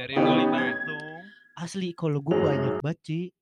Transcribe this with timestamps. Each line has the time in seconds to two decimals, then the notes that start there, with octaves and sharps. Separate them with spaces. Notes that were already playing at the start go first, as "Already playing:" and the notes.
0.16 D#3 B3 C#4 D#4 G4
0.58 G#6
2.31 G#1 F#2 F#3 G#4 F7